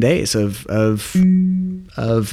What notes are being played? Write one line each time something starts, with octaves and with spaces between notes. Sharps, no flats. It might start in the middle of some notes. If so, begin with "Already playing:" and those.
F#3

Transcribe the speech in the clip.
days of of of